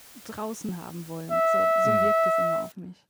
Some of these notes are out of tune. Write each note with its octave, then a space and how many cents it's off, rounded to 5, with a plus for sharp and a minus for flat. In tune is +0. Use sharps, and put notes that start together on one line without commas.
E5 -15